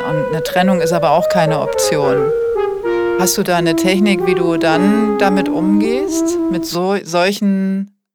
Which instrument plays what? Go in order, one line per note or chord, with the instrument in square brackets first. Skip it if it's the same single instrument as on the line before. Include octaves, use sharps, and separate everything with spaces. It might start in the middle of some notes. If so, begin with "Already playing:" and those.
Already playing: [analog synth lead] B4
[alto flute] C5
A#4
B4
D5
C#5
C5
B4
D5
E5
D#5
[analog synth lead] A4 [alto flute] C#5
[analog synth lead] A#4 [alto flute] C#5
[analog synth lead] A4 [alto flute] C5
[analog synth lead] G#4
[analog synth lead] G4 [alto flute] B4
[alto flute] A4
A#4
[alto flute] G4 [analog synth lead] G#4
[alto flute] F4 [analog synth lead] A#4
[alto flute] F4
E4
F4
[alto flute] F#4 [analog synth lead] G4
[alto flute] E4
[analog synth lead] A4
[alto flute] D4 [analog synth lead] G#4
[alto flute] C#4
C4
C#4
C4
D4
C#4
D4
D#4
G4
D#4
E4
F4
E4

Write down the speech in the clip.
Und eine Trennung ist aber auch keine Option. Hast du da eine Technik, wie du dann damit umgehst, mit so, solchen